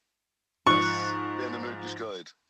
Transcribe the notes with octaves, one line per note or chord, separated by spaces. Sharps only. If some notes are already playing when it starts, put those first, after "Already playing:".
G#2 F3 C#6 F#6